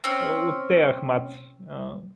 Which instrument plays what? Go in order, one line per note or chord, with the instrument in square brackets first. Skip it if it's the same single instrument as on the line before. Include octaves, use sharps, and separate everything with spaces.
[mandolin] C4 C#4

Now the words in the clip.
от те ахмаци. Uh,